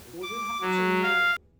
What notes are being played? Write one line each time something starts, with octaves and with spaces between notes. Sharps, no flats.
D6
F#3
F5